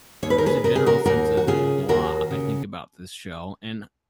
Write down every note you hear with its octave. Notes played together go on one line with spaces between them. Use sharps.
D#2 C#5
B4
A#4
G#4 B4
C#3 A#4
G#4
F#4 A#4
D#2 F#4 A#4
F#4
C#3 F4 G#4
D#2 F#4 A#4
C#3